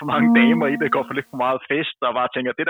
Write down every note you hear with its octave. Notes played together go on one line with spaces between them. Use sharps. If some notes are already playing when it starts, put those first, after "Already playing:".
A#3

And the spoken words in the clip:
for mange damer i det, går for lidt for meget fest, og bare tænker, det